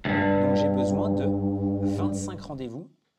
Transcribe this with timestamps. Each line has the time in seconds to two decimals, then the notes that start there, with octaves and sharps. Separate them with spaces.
0.05 C#2 G2